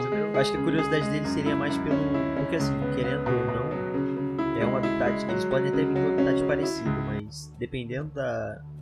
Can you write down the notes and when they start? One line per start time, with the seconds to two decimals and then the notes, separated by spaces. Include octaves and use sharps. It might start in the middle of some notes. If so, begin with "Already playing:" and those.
Already playing: G#4
0.12 G#3
0.34 G#4
0.57 C#3
0.78 G#4
1.01 G#3
1.24 F#2
1.46 E4
1.69 F#2
1.91 C#4
2.14 E4
2.37 C#4
2.59 C#2
2.81 B3
3.04 B3
3.26 B2
3.48 B2
3.71 F#3
3.94 C#3
4.16 C#3
4.39 E4
4.61 G#3
4.83 E4
5.06 G#3
5.29 F#3
5.51 F#3
5.73 C#3
5.96 F#3
6.18 C#4
6.40 C#3
6.63 E4
6.85 C#2